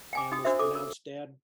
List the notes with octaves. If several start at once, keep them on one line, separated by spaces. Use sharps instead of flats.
G5 G#5 D6
D#4 F#4 G5 D#6
D4 F#4 A#4 C5 E5
A4 D6
A#4